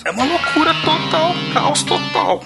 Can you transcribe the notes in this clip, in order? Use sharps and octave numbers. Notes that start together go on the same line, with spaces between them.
E2 C#4
F6
D#3
C#3 G3 C4
D4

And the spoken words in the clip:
É uma loucura total, caos total.